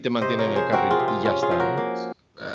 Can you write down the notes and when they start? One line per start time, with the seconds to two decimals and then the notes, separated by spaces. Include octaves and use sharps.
0.21 C3 C5 D#5
0.39 A#4 C#5
0.47 F3
0.56 G#4 C5
0.72 C4 F#4 A#4
0.91 F4 G#4
0.99 C3
1.08 F4
1.25 C#4 F4
1.42 F4 G#4
1.51 F3
1.60 F#4 A#4
1.77 A#3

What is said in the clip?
te mantiene en el carril y ya está, ¿no?